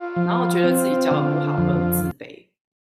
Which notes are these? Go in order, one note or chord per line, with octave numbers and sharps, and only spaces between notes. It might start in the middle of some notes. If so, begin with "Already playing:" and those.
Already playing: F4
F3
C4
D3
F2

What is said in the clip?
然后觉得自己教的不好而自卑。